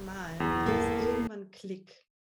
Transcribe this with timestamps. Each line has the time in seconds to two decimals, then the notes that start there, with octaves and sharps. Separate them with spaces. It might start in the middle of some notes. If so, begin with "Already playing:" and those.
0.40 E2
0.66 A#3 A4